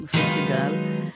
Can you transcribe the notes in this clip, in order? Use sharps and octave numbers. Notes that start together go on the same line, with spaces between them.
D#3 F#3 G#3 B3 D#4 F4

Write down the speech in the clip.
בפסטיגל,